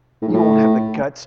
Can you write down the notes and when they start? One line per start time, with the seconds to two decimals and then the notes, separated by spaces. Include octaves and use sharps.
0.22 A2
0.28 G#2
0.34 A2